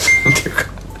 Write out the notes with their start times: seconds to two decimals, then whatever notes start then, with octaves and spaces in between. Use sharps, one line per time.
0.08 C7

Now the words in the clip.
っていうか